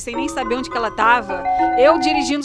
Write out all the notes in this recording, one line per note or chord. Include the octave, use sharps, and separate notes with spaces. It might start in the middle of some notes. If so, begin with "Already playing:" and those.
E4 G#4 C#5 E6
D#6
F#4 C5 C6
C#6
F#4 C5 D#6
C#6
C#4 G#4 C#5
C#4 G#4 C#5 A5
F#5
E4 C5 F#5
F#5
E4 C5 G#5
F#5
G#5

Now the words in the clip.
sem nem saber onde que ela estava. Eu dirigindo